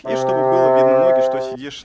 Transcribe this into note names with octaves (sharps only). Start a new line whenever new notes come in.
C3